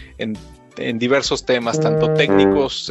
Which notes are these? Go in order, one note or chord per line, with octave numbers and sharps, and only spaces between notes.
D#3
G2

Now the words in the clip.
en en diversos temas, tanto técnicos,